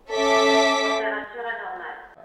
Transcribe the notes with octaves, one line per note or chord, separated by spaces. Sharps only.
C#4 A4 E5 D6 B6